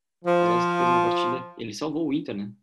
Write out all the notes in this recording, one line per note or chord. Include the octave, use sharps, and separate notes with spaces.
F3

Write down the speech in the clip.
parece que fez uma partida, ele salvou o Inter, né?